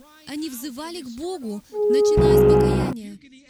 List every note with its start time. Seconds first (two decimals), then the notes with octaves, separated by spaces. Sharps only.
1.74 G#4
2.17 C2 F#3